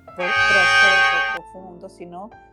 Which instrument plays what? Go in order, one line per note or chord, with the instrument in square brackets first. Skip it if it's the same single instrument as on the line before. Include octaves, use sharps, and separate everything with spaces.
[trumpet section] F#4 G#4 C#5 G5